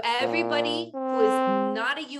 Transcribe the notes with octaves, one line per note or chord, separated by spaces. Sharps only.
A#2
C4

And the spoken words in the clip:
everybody who is not a